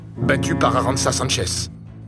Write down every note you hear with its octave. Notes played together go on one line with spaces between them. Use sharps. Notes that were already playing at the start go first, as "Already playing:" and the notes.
F2 A#2 C#3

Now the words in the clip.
battue par Aranza Sanchez.